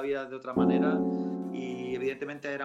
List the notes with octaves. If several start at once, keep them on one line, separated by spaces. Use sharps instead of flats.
F#3 A3 C4 C#4 F4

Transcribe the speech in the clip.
vida de otra manera y evidentemente era